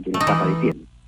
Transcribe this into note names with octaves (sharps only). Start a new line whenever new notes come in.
A3
D#4
E3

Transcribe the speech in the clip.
quien lo está padeciendo.